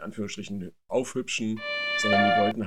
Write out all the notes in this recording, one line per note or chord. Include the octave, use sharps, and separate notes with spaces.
D5
F5